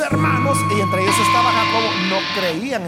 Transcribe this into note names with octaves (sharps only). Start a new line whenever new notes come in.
G#2 D#3 E3 C#6
D4 E4 F4 C6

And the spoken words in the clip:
hermanos, y entre ellos estaba Jacobo, no creían